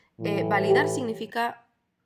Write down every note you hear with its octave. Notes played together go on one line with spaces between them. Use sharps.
A2 E3
G4